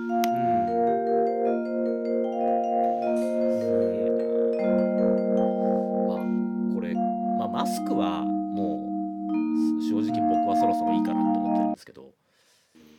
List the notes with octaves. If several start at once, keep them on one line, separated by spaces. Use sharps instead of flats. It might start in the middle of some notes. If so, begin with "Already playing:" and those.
Already playing: A#3 F4
F5
F5
A#4
G4
A#4
C5
A#3 F4 D#5
C5
A#4
C5
G5
F5
D#5
F5
F5
A#3 F4 D#5
C5
C5
A#4
A#4
A#4
D#5
G3 A#3 F4 C5
C5
A#4
C5
G5
G3 A#3 F4
F5
G3 D#4
D#4
A#3
F5
F5
A#5
G3 A#3 D#4 A#5
G5
F5
D#5